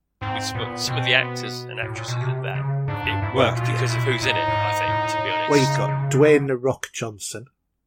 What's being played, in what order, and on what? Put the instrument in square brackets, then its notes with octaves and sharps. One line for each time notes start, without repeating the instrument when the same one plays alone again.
[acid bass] G#2 [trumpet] C4
[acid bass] A#2 [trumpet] B3
[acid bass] B2 [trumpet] C4
[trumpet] B3
[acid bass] A2
A#2
B2
C3
C#3
[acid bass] G#2 [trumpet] D4
[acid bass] G2
[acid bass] G#2 [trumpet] E4
[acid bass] A#2
B2
[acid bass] A#2 [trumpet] F4
[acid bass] B2
A#2
B2
[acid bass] A#2 [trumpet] E4
[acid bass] B2
A#2
[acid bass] A2 [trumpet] D#4
[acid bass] A2
G#2
A2
C#3
C#3
C#3
D3